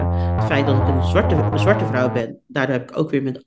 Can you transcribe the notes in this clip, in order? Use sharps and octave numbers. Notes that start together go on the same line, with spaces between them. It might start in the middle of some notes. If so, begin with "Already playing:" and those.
Already playing: F2
A2
A2
G#2
F2
F2
G#2
G#2
A2